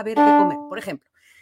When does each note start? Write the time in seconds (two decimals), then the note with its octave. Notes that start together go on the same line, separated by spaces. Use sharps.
0.17 D4